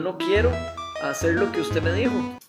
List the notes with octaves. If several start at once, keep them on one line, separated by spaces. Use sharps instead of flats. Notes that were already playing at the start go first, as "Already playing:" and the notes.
E4
E2
E5
D6
D#5
F#2
A#3
G#4
G#2
F#2
B3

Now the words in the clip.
no quiero hacer lo que usted me dijo,